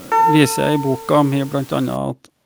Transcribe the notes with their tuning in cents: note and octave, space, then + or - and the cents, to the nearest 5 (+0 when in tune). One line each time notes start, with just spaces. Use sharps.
A4 +40